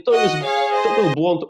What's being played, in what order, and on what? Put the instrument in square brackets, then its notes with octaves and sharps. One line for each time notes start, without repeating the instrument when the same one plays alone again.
[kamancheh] F#4 [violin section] D#5 F#5
[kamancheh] G#4 [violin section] C#5 F5
[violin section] C5 D#5